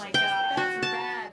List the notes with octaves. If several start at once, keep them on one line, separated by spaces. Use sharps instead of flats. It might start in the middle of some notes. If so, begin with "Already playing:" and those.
G5
F#4
A5